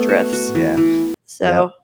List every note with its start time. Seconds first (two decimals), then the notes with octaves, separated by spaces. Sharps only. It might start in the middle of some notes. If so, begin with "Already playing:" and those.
Already playing: A3 B3
0.09 F#4
0.33 F#4
0.55 E3
0.77 E3